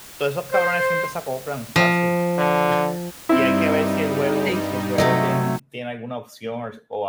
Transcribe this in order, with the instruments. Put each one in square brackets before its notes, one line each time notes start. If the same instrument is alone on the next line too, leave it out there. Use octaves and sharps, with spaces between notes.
[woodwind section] C5
[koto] F3
[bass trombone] D3
[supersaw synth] G2 G3 D#4 [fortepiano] C4 E4
[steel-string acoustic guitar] C3 F#3 A3 [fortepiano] D#5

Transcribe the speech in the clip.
todos esos cabrones siempre se acoplan fácil. Y hay que ver si el juego, si el juego tiene, tiene alguna opción o,